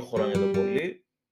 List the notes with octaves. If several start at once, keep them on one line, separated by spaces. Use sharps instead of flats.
G3
G3
G3